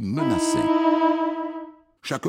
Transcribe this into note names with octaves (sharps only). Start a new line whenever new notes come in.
D#4 E4